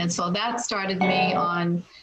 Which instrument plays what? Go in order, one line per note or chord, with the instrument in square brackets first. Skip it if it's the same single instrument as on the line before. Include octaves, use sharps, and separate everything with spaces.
[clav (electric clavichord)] G1 G3 D4 [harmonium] D3 G#3 B3 [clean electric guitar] F#5